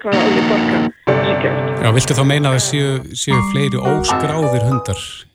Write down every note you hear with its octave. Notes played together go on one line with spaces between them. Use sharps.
A#3 D#4 F#4
G1 C3 A4 D5 C#7
G3 A#5 C#6 D6 C7
F#4 A#4
G#1 F#5 A5 D6 E6
B4 D5 G#5
D#6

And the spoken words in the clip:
hvað á ég borga þessi gjöld. Já, viltu þá meina að það séu, séu fleiri óskráðir hundar